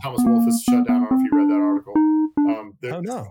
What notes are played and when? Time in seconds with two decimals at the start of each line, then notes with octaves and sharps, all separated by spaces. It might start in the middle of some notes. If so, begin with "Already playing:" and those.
0.18 B3
0.26 A#3
0.68 B3
0.89 B3
1.11 C4
1.32 D4
1.95 D#4
2.37 D4